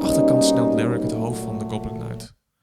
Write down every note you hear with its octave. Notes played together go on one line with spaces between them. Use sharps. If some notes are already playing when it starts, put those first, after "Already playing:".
Already playing: B2 G3 A#3 C#4 D#4
A#2 F#3 A3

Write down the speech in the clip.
achterkant snelt Larry het hoofd van de goblin uit.